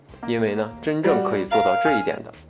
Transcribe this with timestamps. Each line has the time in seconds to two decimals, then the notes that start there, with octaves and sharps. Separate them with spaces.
0.23 A#3
1.04 G3 F#4
1.52 A#4 F5
1.85 G#5 F6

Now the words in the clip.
因为呢，真正可以做到这一点的，